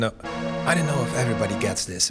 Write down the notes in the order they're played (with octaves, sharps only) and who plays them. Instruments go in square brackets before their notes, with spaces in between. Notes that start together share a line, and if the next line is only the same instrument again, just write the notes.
[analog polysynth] E3 A#3 C#5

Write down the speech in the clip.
know. I don't know if everybody gets this